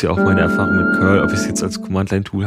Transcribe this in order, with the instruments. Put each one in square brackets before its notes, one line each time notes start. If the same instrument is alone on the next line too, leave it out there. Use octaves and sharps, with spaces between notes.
[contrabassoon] E1 [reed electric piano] G3 [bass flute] A3 [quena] F6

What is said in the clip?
ja auch meine Erfahrung mit Curl, ob ich es jetzt als Command-Line-Tool